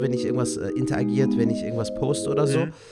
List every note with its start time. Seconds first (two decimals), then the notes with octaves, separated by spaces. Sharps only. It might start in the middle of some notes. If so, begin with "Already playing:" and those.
Already playing: A#3 F#4 B4
0.17 D#4
0.43 G4
0.68 D#4
0.94 G#3
1.20 B3
1.46 D#5
1.71 C5
1.96 E4
2.22 G#4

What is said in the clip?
wenn ich irgendwas äh, interagiert, wenn ich irgendwas poste oder so.